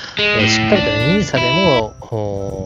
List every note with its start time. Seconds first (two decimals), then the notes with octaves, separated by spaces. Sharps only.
0.19 G#3
0.39 A2
0.75 D4
1.38 E4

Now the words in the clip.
えー、しっかりとね、NISA でも